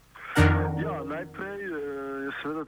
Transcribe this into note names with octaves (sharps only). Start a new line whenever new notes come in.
F2 D#3 D4 A#4 F#5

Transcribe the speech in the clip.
Ja, najprej eh, je seveda